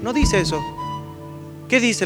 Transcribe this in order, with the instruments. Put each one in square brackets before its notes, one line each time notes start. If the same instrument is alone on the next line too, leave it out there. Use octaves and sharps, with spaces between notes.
[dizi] A#5
[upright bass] D#3 [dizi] B5
[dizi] A#5
B5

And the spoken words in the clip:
no dice eso. ¿Qué dice